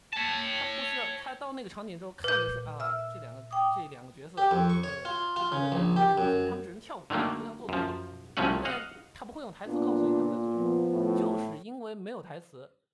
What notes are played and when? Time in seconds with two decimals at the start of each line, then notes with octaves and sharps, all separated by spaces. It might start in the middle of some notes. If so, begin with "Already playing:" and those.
0.13 C#5 A5
2.24 A#2 B4 G6
2.80 E5 E6 F6
3.51 G5 D6 D#6
4.38 G4
4.51 F2
4.70 C#6
4.84 C#5
5.05 F4
5.36 F4
5.52 C#3
5.72 A#1
5.96 G4
6.18 F#2
7.10 D3 D#3 F#3 A3 A#3
7.69 F#2 F3
8.37 C2 F3 F#3 A3 C#4 F#5
8.65 D#5 F5 F#5
9.67 A#2 B3 D4 F4
10.55 F3 B3
10.92 A2